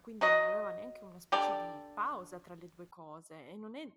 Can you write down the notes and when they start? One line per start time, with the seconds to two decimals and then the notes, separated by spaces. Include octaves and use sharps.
0.21 F#3 F#4 D#5
1.32 D3 G4 D5